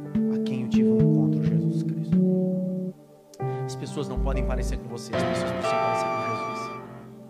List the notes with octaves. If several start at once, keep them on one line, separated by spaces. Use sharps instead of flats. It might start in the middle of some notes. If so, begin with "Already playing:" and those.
A3
A3
D#3
E3
F#3
G#1
A#1 F#2 B2 F4 C5 E5
G4 A4 E5 D6